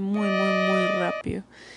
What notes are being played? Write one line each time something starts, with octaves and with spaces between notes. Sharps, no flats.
D5 D#5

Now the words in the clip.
muy muy muy rápido.